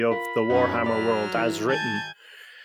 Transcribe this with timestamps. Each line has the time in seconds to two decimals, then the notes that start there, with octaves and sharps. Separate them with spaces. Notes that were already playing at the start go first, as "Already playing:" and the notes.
0.11 F4 A#4 B5
0.50 F#2 B3 C#4 D#4 F4
0.86 F#3 D5 F6
1.34 E3 E4
1.68 G#1 G#5 A5 G6 G#6